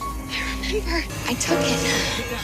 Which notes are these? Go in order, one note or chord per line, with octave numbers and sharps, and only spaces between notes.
C#6
E3 C4 C#4 A#4 D5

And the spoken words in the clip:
I remember I took it.